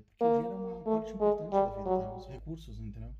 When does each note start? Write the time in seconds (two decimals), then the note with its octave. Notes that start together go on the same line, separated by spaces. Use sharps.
0.21 A#3
0.86 A3
1.21 G#3
1.53 G3
1.86 F#3